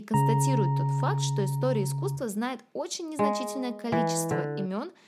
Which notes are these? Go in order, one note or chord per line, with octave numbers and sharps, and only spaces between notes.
C#3 A#5
G#3
E3
D3